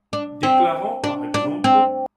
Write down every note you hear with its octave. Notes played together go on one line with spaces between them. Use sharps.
D4
C4
D4
D4
C4